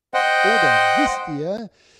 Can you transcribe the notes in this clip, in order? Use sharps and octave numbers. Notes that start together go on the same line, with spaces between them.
C5 D#5 F#5 G5